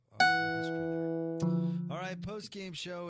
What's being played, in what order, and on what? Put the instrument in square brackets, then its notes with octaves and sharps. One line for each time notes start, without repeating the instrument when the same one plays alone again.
[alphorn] E3 [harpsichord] F#5
[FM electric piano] D3 F3